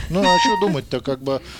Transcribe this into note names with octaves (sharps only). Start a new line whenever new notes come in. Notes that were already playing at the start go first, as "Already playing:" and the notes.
A#5